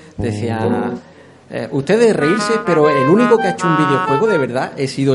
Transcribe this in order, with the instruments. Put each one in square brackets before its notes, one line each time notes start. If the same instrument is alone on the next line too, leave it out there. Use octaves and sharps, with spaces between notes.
[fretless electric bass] G#2
[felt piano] F#3 A#3 B3
[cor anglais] B3
G#3
F3
C5
G#3
G5
F#3
A4
A#4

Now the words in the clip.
decía eh, ustedes reírse, pero el único que ha hecho un videojuego de verdad he sido